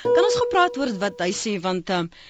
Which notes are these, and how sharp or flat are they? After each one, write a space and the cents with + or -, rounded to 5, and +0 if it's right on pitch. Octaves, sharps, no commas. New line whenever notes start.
B4 -30